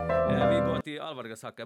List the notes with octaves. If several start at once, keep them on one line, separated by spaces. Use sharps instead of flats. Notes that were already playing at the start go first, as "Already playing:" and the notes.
Already playing: E2 D5 F5
C5 E5
B2 G3 C4
D5 F5